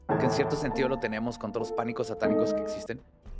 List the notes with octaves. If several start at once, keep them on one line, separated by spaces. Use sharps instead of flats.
G1 E2 A2 G#4 A5 G#6
A#3 A5
F4 A4
G#3 A3 D#4 A4 D#5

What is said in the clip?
que en cierto sentido lo tenemos con todos los pánicos satánicos que existen,